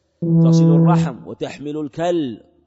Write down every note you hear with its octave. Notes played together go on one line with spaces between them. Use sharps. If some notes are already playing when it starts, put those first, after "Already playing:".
E3